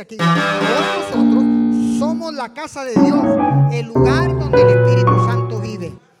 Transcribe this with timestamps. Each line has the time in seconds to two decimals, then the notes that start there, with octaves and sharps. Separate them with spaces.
0.19 E3
0.35 G2
0.61 G2
0.77 G2
1.12 A#1
2.96 F#3 C#4 D4
3.11 A#3 C4 D4 E4
3.23 F2 A2 A#3 D#4 C#5
3.36 F#2 D4 D#4 B4 G5 G#5
3.50 C#3
3.95 D2 C3
4.53 A#2 F#3 B4
5.07 C#6